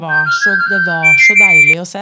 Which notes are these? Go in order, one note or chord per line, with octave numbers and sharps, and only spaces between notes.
G6
F6
G#6
G6
F6
G6
D7
C7
D7
D7